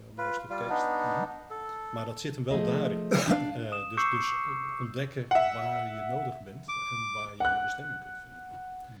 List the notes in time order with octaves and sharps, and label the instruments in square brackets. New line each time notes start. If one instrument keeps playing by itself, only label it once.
[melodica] F4 B4
G3 F4
B3 D4 D#4
A4
[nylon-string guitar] F3 A3 G#4 D#5
D4 F5
[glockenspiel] D#6 E7
C#6 D6 E6 G6 C7 C#7
[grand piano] E5 F#5
[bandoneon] D6
[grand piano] F#5 F#6